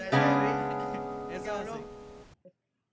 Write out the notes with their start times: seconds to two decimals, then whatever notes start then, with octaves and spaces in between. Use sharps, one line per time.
0.12 C#3 G#3 B3 C#4 D4